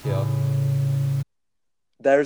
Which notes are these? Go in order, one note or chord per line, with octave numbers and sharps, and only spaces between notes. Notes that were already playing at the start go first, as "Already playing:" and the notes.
A2 C#3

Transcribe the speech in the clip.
here. There